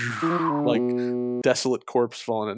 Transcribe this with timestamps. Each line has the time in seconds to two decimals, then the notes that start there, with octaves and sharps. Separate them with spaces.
0.22 E3
0.30 F3
0.39 E3
0.50 D3
0.74 A2
0.78 B2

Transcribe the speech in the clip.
like desolate corpse falling out.